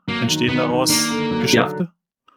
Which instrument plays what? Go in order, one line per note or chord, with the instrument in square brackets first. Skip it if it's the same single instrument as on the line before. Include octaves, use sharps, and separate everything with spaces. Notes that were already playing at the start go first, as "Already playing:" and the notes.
[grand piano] F#3 [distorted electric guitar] A#3
[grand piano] D#3
[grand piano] D#3 [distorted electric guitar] B3
[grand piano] D#3
[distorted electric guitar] A#3 [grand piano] D4
[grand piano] D3
F#3
D4